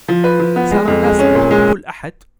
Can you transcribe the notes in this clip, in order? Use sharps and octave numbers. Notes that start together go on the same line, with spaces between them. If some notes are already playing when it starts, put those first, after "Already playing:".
F3
B4
F3
B3
G#3
F2
G#3
C#4
A#2
G#3